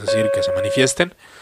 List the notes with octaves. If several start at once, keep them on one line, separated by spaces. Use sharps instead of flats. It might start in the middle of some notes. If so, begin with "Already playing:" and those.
C#5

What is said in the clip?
decir, que se manifiesten